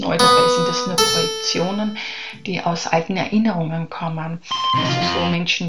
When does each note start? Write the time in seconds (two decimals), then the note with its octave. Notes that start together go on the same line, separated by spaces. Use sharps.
0.19 B3
0.98 A4
4.51 C6
4.74 C3 D#4
4.89 F4
5.02 F2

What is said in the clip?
neu dabei, sind. Das nur Projektionen, die aus alten Erinnerungen kommen. Also so Menschen,